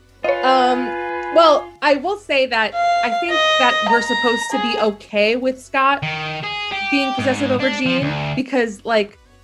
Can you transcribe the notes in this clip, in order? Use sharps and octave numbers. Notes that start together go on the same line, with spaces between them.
F4 B4 C#5 D#5 G#5
F5
D#5
A#5
G#4
D#3
G#4
G4
G#2
D4
F3
D2